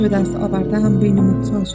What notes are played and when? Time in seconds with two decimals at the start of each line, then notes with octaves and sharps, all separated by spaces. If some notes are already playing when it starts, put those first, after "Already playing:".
Already playing: C3 A3 C4
0.17 F3
0.51 D3
0.84 C3 A3
1.18 A#2 C4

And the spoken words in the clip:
به دست آوردم بین محتاج